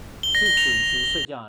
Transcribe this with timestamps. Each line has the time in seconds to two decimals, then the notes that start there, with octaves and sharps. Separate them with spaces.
0.23 G7
0.35 A#6
0.46 G7
0.57 F7